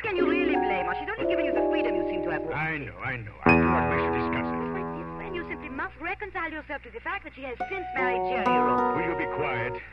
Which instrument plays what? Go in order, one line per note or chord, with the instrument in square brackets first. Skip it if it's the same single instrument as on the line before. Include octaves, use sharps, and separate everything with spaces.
[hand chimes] C4 D4 F4 F#4 G#4 C#5
F#4
G#4 F#5 G5 A#5 G#6
E4 F4 C5 D5 E5
D#4 F4 G4 D5 D#5 G#5
[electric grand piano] E2 D#7
[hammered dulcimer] F#5
F#3
B3
A#4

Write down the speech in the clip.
Can you really blame her? She's only given you the freedom you seem to have wanted. I know, I know. I do not wish to discuss it. But, my dear friend, you simply must reconcile yourself to the fact that she has since married Jerry Rugby. Will you be quiet?